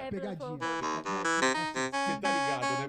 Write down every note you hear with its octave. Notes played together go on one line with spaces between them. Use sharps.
E3
D#2
G2
E3
C3
D#4
C3
C#4
C#4
C#4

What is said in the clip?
É, pegadinha. É, não, é que é assim, é Você tá ligado, né?